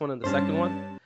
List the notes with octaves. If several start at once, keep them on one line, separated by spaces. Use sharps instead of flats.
G2 C#4 C5 A5